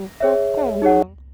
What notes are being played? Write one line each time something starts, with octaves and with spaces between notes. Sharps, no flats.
G#4 C#5 E5
D#4 G#4 C#5 F#5